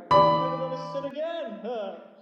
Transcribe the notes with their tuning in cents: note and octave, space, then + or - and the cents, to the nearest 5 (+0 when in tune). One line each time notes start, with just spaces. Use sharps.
E3 -35 D5 +0 B5 +15